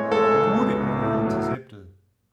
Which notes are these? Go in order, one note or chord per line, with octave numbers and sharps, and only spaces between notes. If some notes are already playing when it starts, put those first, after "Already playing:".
Already playing: A2 G#3 C#5
G#3 A4
C#2
B2
C#2
A2
F#3